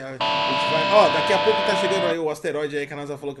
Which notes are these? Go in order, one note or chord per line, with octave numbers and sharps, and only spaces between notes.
D4 E4